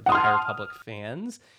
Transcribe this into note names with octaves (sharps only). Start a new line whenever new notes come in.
F#5 A5 C6 D#6 F6